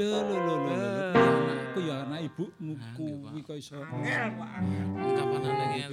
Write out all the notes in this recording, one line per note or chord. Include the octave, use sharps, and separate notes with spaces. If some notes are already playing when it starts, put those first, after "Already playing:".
D2
F4 B4 C5
C3 A#3
B2 D3
A3
G2 F#3
F4 G4
C3 G#4